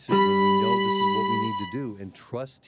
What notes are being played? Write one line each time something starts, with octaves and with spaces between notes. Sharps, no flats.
G3 B5